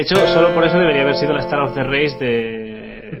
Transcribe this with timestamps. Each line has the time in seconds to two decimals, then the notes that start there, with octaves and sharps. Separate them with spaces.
0.15 F3 A3